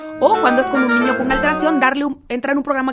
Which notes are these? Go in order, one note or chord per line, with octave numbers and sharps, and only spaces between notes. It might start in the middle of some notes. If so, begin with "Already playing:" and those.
Already playing: D#4
A2
G3 F#4 A4
D#4 G4
A2
F#4
A#3 A#4 D5
A#4 D5
A2
A4 C5
F#2
A4 C5
F#3
D#4
D#4 F#4